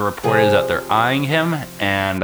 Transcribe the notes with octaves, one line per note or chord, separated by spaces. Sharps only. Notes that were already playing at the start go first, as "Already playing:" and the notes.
C3 F3 G#4